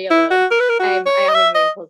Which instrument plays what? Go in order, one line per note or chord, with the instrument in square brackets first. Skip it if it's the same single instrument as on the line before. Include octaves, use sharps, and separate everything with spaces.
[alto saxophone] E4
F#4
A#4
B4
A#4
F#4
C#5
D#5
E5
D#5